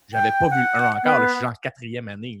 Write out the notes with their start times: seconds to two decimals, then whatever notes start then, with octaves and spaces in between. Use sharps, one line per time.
0.14 G5
0.51 F#5
1.03 B3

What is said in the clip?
J'avais pas vu le 1 encore. là. Je suis genre quatrième année.